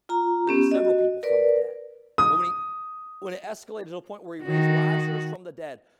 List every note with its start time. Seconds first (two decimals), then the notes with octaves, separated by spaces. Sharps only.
0.09 F4 A#5
0.47 B3 C#4 G4
0.71 F#4 D#5
1.23 A#4 B4 D5
2.18 D#6
4.42 D#3 F#4